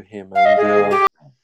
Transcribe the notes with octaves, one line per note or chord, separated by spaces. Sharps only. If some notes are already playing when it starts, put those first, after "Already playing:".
F5
D#5
G#4
G4